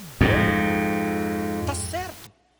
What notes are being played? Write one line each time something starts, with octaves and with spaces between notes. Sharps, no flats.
F2 G#2